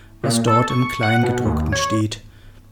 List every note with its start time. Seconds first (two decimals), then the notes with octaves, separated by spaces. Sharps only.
0.24 A#2
0.48 A4
0.70 C#6
1.03 F#5
1.23 B2
1.45 D#2
1.72 C#5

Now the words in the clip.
was dort im Kleingedruckten steht,